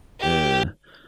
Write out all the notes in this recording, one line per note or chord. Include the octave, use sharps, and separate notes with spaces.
G4